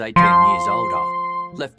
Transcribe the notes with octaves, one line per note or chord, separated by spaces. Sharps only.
F3 C6